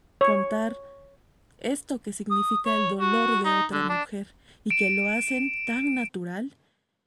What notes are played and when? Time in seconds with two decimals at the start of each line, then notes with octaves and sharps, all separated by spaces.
0.21 C#5
2.31 D#6
2.66 C#5
3.00 F#4
3.45 D#4
3.71 D3
3.90 D4
4.70 D7 E7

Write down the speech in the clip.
contar esto que significa el dolor de otra mujer y que lo hacen tan natural